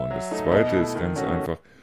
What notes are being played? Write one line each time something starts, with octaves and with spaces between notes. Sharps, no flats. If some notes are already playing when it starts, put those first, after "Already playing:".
Already playing: E5
F#3
A3 D#4
B2 D#5
A3 E4
D#3
A3 C#4 F#4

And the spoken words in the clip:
Und das zweite ist ganz einfach,